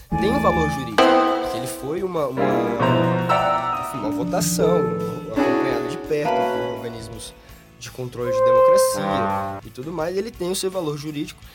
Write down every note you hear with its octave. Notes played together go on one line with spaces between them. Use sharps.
D#2 D#3 E3 G#3 A3 D5 G#5
B3 C4 E4
G3 A#3 D4 E4 F4 G#4
B2 F3 B3 E4 C5 A#5
D5 E5 F#5 G5 A#5 E6
D#6
D4
F3
D#3
A4
G#4
B4
C#4 D4 E4 F#4 G#4 G#5
B2 A#3 C#4 F#4 B4 E5 A5 A#5
C5
G2